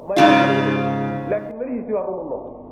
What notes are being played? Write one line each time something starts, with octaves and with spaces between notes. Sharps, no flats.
G#2 C#3 F4